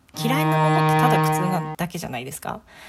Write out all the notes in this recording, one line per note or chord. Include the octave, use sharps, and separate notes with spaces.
D#3